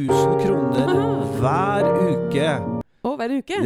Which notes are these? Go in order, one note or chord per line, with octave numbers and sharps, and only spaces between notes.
C#3 G4 A#4
C#4
C#3
C#3
F3 A#4 D5
A#3
A#2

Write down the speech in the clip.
000 kroner hver uke Å, hver uke?